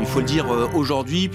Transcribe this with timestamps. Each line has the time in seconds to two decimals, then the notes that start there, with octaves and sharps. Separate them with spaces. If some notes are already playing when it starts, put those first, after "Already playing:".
Already playing: C2 C3 G3
0.14 D#3
0.43 G3